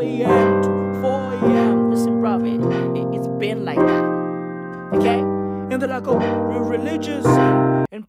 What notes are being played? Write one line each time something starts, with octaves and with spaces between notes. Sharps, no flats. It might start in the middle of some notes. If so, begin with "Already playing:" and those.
Already playing: C3 D#3 A#3
G2 G3 D#4 G4 C5
A#2 A#3 G4 C5
C3 F3 A#3
F3 D#4 G4 C5
G2 G3 D#4 G4
G2 D#3 A#3 D#4 A#4
C3 D#3 C4 F4 A#4